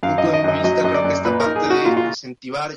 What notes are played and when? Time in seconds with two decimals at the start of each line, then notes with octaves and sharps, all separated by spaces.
0.03 F#2 F5
0.18 D#5
0.23 D#3
0.33 D#5
0.44 F#2 D#5
0.64 F#3 D#5
0.84 F#2 D#5
0.94 D5
1.05 F#2
1.25 A#2 B4
1.40 A#4
1.46 D#4
1.56 G#4
1.65 D#4 F#4
1.85 A#2 F4
1.97 F4